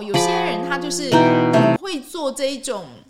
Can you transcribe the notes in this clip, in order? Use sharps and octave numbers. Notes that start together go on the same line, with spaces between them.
F3 G#4 B5 D6
B2 E3 D#4 G5
C3 A3